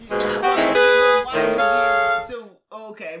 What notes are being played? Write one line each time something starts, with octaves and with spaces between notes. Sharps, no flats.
D#2 G#2 B2 G#3
B3 F#4 G4
D#3 E3 G#3 A3 C4 E4
G#4 B4
A2 D#3
G#4 A4 C#5 F5